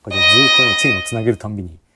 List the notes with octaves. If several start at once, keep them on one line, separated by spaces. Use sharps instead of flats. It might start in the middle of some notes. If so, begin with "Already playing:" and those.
D#5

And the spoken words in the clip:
ずっとね、チェーンをつなげるたんびに、